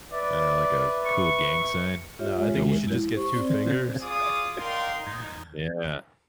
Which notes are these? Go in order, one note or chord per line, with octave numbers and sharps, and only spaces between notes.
B4 D5 E5
C#6
F4 G4 C#5 E5
G#3
E4
G4 C5 C#6
C4 C5 D5
F4 G#4 D5 D6 D#6
D#4 A#4 D5 F5 G5 C6
D#4